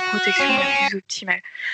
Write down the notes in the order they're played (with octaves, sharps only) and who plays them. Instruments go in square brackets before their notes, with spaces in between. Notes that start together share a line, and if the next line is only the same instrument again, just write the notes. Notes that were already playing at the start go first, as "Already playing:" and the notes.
Already playing: [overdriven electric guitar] F#4
C#4
C4
C#4